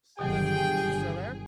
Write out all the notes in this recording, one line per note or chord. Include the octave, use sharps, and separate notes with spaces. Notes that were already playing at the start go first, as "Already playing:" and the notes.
G1 B2 D#3 F#3 G4 G#4 G5